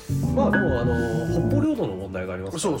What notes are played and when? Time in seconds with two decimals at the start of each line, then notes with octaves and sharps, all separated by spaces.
0.09 F#1
0.23 E2
0.39 G#3
0.53 C3 F#6 G#6
0.68 F1
0.83 E2
0.98 F3
1.13 E3
1.28 A#1
1.43 A2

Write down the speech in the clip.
まあでもあの北方領土の問題がありますからね。